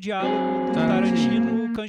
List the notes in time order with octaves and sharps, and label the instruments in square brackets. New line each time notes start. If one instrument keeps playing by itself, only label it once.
[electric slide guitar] F#3 C4 G#4
[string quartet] A#3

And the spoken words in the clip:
diálogo do Tarantino. Tarantino,